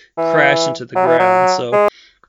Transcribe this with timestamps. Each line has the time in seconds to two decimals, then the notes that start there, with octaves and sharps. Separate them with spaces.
0.18 E3
0.95 F#3
1.07 E3
1.19 F#3
1.72 G#3